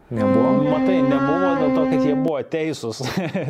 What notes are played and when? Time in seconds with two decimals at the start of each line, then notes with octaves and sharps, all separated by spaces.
0.18 C4
0.64 C4
1.10 C#4
1.56 C4